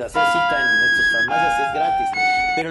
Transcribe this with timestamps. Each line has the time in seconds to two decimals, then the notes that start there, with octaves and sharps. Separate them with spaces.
0.16 F5 B5
0.54 G#6
1.30 F5 G#5
1.76 G5
2.16 F#5 C#7